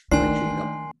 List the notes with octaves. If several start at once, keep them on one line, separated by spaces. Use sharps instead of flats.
D#3 E3 A3 D4 G#5 C6 C7